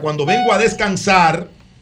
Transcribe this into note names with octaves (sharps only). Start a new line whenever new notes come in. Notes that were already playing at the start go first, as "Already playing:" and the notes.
F#5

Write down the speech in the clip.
cuando vengo a descansar